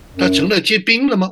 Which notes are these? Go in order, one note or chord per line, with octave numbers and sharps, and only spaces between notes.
F#2